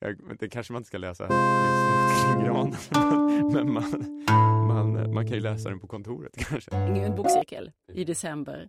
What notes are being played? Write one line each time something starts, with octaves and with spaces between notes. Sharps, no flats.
C3 G#3 F4 C5
D4
A2
G2 C#5 F#5
F#4 D#5 F5